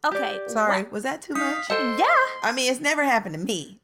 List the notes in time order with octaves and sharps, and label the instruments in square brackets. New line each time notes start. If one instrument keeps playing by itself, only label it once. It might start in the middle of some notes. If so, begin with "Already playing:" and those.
[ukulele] G4 D5
[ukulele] D#4 [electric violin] F5 B6 [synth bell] D#6
[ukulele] A4 C5 G5 [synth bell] D#5 [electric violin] C6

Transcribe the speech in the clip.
okay. Sorry, what- was that too much? Yeah. I mean, it's never happened to me.